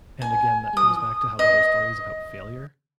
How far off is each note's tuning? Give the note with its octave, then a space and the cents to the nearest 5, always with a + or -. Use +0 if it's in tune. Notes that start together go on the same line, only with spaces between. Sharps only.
G#5 +25
D#6 -15
D#5 +15